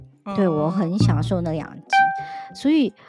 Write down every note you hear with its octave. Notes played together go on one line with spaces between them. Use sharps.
A#1
G5